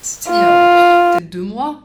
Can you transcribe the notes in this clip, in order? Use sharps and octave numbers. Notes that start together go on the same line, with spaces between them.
F4